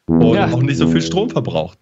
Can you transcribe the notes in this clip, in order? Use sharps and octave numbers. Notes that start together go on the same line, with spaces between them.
E2
E2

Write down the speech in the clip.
und ja. auch nicht so viel Strom verbraucht.